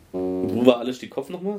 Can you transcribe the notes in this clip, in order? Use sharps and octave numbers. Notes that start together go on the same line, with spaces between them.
F#2